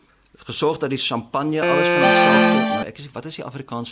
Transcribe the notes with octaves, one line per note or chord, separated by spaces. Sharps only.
F3
A3 D5 G5